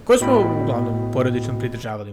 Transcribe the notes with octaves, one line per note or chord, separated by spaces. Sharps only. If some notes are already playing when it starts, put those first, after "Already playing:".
A2 B3 F#4 D#5 G5 B5